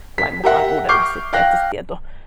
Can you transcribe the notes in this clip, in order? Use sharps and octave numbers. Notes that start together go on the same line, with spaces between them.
B6
G4 A#4 E5 F#5
C#6 D6 F6 G6 C7
F5 G5 F#6 A#6